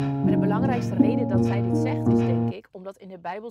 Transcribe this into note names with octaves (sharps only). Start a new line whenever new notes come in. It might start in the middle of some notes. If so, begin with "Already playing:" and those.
Already playing: C#3
F#3 D#4
A#2
A#3 C#4
A#2
A#3 D#4
A#2